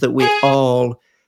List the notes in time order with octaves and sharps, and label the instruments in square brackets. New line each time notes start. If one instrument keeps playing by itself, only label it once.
[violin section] G#4